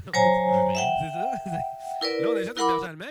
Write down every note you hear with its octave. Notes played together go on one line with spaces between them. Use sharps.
F#3 C5 C#5 G#5 A#5
E5 F#5 G5
E4 A#4 B4 D5
E4 A#4 F#5 B5 D6